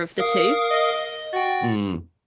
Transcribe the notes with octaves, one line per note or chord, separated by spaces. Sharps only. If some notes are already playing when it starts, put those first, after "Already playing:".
A#4 F5 D#6
D#5
F#4 G5 A6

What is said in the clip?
of the two. Mm.